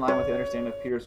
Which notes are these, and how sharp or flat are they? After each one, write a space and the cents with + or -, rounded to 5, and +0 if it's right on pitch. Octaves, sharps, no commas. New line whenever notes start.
C#5 +25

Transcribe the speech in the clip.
line with the understanding of Peter's